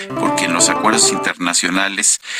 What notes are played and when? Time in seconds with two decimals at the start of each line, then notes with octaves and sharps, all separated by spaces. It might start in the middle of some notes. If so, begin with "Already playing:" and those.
Already playing: G3
0.10 C3
0.16 E4
0.26 F#3 D4
0.42 B2
0.59 A3 E4
0.67 D4
0.75 B2 C4
0.84 E4
0.92 A3 G4
1.03 G4
1.08 B2
1.14 D4